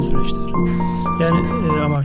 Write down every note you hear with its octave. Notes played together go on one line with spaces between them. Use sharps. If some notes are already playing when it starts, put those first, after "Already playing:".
Already playing: C2 C3 F3 A#3 A#5
D6
F2 F3 A#3 C6
A#5
D6
F2 F3 A#3 C6
D6
C6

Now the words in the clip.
süreçler. Yani e, ama